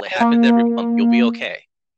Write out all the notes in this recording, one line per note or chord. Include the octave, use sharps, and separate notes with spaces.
A#3